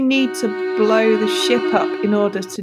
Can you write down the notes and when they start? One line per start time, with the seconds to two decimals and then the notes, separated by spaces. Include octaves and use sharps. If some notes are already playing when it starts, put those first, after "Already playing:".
0.11 D#4 F#4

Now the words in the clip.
need to blow the ship up in order to